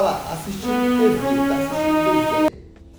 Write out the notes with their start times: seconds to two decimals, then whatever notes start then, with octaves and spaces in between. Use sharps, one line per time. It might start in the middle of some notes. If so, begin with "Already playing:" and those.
0.64 B3
1.19 C#4
1.75 D#4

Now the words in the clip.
lá assistindo TV, tá assistindo desenho.